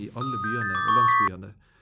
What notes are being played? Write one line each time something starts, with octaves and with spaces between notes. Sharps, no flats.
D#6
G6
A6
D6
C#6
B6